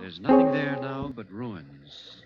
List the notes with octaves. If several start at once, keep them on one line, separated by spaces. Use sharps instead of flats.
C4 G#4 C#5